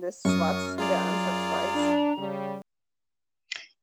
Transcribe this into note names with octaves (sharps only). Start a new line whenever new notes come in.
F#2 C#6 D#6 F6
F4 G#4 D5 A#5
D4
C#3 G3